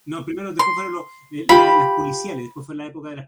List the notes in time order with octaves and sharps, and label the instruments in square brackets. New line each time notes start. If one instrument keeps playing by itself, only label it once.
[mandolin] C6
[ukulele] F4 G4 [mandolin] B5